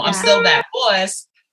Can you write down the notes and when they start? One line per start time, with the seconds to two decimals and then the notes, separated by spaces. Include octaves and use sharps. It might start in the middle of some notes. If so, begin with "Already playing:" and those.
0.24 A#4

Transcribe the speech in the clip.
I'm still that boss.